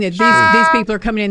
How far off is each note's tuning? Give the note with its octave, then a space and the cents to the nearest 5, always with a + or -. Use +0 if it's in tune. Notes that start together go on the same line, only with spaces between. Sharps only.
E4 -40